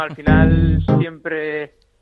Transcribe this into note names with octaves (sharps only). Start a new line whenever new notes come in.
G1 F2 D#3 G#3 C4
C3 D#3 G#3 C4